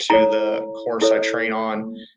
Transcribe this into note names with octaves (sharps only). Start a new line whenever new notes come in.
E4 A4 C#5 A#5
E4 A4 C#5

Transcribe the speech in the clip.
to the course I train on.